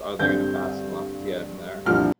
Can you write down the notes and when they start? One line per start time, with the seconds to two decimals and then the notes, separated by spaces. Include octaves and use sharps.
0.19 G2 D3 G3 C4 G6
1.86 C2 A#2 F3 D4 F6